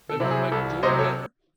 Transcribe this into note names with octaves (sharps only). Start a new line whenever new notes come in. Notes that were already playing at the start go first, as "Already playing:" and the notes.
A4
C3 F#3 C4 E4
G#4
C2 A4
C3 F#3 C5 D#5
A4 C#5